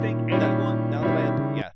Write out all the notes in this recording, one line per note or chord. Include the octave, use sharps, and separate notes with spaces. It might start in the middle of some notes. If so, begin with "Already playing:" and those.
Already playing: A#2 D#3 G3 C#4 E4
D#3 G3 C#4 E4
B2 D#3 G3 C#4 E4
C#3